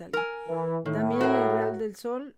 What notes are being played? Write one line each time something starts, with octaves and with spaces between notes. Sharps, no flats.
A#4 G#5
E3
A2 D#3
F#4 A#4